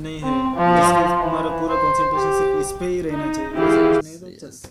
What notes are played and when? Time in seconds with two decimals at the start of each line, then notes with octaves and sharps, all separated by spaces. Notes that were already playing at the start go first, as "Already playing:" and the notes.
0.23 C4
0.57 F3
1.20 E3
1.69 C5
2.15 G4
3.12 D#4
3.55 E3 E4 G4 G#4 F5